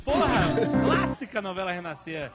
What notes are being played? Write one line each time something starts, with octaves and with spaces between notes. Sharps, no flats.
G4
C3 F4
D4
C3 F4
D4
C2 C4